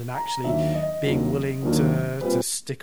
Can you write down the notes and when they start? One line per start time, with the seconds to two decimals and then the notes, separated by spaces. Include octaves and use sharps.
0.15 A#5
0.44 D#2 D#3 F#3 A#3 D4 E5
0.74 D#5
1.04 D#2 D#3 F#3 A#3 D4
1.62 D#2 D#3 F#3 A#3 D4
2.21 A#2 G3 C4 B4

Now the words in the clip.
and actually being willing to to stick